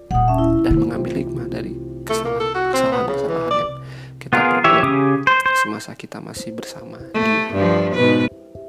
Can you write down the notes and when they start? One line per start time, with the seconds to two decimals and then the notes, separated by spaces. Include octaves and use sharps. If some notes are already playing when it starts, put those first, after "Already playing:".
0.11 D#1 A#2 F#5 D#6
0.27 C#4 E5 A5
0.38 E4
0.71 D3 A3
2.09 A3
2.25 A#3
2.40 A4
2.54 F#4
2.73 C4
2.92 B3
3.08 C#3
3.28 E3
3.50 D5
4.33 B3 F4 G#4 A#4
4.64 E3 E4 G4 C#5 E5
4.83 C#3 C#4 G4 D6 D#6
5.27 C5
5.46 C5
7.14 A3
7.54 G2 F3
7.94 G#2 B2 B4